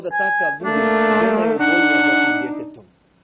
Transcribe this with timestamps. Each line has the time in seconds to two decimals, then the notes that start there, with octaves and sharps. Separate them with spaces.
0.12 G#5
0.65 A3 A#3 D4
1.60 D4 D#4 F#5